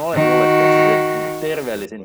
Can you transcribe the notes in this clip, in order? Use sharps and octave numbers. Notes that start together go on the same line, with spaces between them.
D#3 F#4